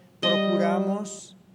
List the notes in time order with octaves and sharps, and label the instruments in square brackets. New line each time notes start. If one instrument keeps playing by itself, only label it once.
[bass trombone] G3 [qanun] D#5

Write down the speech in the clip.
procuramos